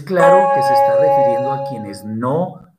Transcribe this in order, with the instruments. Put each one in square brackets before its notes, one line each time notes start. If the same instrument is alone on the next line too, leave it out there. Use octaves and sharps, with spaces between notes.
[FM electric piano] C#5 G#5